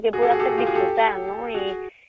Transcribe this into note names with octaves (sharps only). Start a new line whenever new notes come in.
F#4 G#4
G4 A4
F#4 G#4
G4 A4
F#4 G#4
F4 G4
F#4 G#4
G4 A4
F#4 G#4